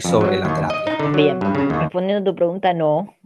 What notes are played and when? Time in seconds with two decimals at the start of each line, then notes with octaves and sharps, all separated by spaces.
0.05 F2
0.21 F#3
0.45 D#2
0.70 D#5
0.87 D#4
1.00 D3
1.14 F#3
1.41 G2
1.55 C#3
1.70 D#2